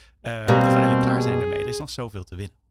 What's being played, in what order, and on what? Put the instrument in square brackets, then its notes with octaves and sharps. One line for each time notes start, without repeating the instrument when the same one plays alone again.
[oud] B2 G3 A#3 [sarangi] C4
[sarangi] G#4